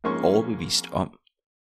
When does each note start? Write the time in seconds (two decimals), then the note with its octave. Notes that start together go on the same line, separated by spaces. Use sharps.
0.04 F2 G#2 A#3 C#4 C6 C#6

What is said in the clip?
overbevist om,